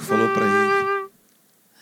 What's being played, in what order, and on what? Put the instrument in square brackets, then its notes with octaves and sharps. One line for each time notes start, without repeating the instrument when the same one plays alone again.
[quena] G4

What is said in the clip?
Falou para ele.